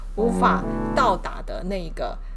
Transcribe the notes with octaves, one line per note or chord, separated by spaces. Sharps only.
F#2 G5
B2 D3 E3 A3